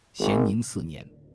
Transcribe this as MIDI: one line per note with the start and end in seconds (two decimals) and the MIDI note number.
0.19 0.45 32